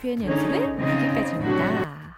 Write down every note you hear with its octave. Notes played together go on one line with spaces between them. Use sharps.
D3 C#4 D#4 G#4
C#3 C4 D#4 D#5
A2 C3 F#3 D4 F#4